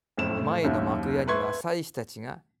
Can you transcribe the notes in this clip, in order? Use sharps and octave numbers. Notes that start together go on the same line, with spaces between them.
F#1 F2 A2 E7
A2
F#1 D#2 E5
B4 E5 C6 C#6 G#6